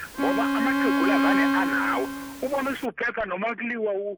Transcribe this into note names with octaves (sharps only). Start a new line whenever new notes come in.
C#4 C5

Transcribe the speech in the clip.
ngoba amaqhegu lavane anawe ubona usuphepha noma kuliwa